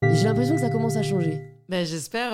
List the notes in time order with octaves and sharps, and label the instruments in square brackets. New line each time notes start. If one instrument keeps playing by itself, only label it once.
[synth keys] A#2 D3 G4 F5 B6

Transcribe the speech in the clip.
Et j'ai l'impression que ça commence à changer. Ben, j'espère.